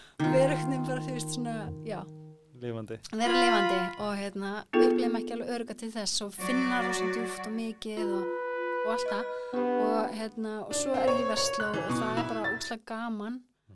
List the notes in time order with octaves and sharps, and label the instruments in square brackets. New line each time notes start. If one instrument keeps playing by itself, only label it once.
[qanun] D#3 F4
[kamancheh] F4 B5
[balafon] B3 D#4 F4 G#4 A4 G5
[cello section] F#3 F#4 D5
[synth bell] F4 [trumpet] B4
[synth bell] D#5 F6
[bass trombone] B3 [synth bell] D4 G4
[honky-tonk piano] D4
C4
C#5
C#5
F#6
E3
B2
E4
A6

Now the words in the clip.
og vera einhvern veginn bara þú veist svona, já lifandi vera lifandi og hérna, upplegum ekki alveg öruga til þess og finna rosa djúft og mikið og, og allt það og, hérna, og svo er ég í Vestló og það er bara úkslega gaman